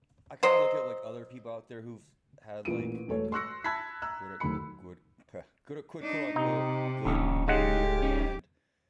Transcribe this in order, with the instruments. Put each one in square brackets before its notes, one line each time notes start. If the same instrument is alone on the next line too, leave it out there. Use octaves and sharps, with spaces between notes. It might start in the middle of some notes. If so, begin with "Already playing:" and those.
[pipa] F#3 C5 D#5
[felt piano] A1 A#2 B4 D7 D#7
E1 A3 A4 C#5
C6 C#6 E6 F#6 A#6 C#7
A5 B5 E6 F#6 G#6 B6
A#5 E6 F#6
D#1 D#2 F#3 A3 B5 C#7
[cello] D4 D#4
[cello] C3 [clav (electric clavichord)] D#4
[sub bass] D1 [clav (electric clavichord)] A#1 [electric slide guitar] D#3 C#4 D#4
[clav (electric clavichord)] C#3 G#3 F#5 [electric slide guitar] D#4 [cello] G4
[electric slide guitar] C#4 D#4